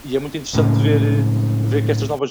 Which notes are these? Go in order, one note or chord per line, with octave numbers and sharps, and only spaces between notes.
C#2 A2 C#3